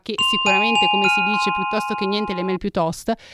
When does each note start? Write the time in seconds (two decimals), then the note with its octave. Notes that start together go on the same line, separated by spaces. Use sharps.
0.18 C6 F7
0.46 G#5 D#7
0.75 G#5 F7
1.04 F6 D#7
1.34 C6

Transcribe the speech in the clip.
che sicuramente, come si dice, piuttosto che niente le mail piuttosto,